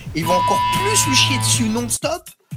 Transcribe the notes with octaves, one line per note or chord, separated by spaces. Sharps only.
A2 B5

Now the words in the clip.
Ils vont encore plus lui chier dessus non-stop.